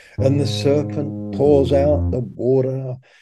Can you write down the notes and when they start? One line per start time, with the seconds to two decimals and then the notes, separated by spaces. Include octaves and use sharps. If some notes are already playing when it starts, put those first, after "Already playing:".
0.18 G#2
1.32 G2
1.44 G2
1.50 F2
1.69 F2
1.88 F2